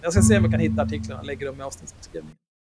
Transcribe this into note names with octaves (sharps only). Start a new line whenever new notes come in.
F2 A2 A3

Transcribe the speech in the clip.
Jag ska se om jag kan hitta artiklarna och lägga dem i avsnittsbeskrivningen.